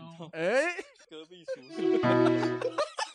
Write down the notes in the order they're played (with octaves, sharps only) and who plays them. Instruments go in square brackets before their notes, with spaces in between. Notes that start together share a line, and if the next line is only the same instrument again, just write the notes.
[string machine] E4 F#4
[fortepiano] B2